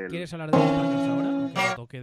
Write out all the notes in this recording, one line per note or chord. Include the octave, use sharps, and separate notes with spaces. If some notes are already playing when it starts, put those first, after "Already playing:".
D#3 E3 C4 C#4
F#3 A#3 C#5